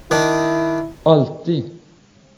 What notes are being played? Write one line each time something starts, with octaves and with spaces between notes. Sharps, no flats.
D#3 D4 E4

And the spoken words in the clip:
alltid